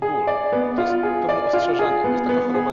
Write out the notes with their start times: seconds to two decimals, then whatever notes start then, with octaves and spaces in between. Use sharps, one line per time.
0.02 G#4
0.27 D5
0.52 B3
0.78 F4
1.03 G#4
1.29 D5
1.53 F4
1.79 G#4
2.04 B3
2.29 B3
2.55 G#4